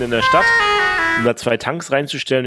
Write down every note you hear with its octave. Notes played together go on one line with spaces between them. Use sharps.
C5
A#4
G#4
F#4
E4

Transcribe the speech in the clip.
in der Stadt, um da zwei Tanks reinzustellen.